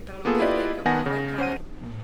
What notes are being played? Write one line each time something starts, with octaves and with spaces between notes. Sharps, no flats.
A#3 B3 F4 G#4 A4
E4 F4 G4 B4 D5 D#5
D#3 B3 F#5 G#5 A5 A#6
C#3
C#4 C5 F#5 D#7